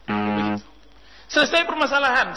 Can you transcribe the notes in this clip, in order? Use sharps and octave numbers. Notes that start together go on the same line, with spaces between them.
G#2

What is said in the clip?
Dia begitu. Selesai permasalahan.